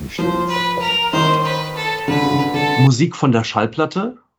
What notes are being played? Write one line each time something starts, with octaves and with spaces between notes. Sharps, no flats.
F3 C5
B4
A#4
D#3 C5
B4
A4
D3 B4
C#3
D3
D3 A4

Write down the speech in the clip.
nicht schöner ist als bei uns. Musik von der Schallplatte